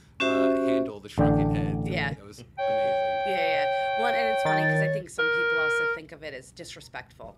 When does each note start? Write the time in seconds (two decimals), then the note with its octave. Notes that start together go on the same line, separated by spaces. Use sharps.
0.20 C#4 F#4 G4 C5 E5
1.18 A1 D3 D4 G5
2.58 C#5 G5
4.45 D#3 A6
5.19 A#4